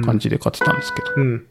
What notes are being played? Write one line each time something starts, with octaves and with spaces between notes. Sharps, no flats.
B4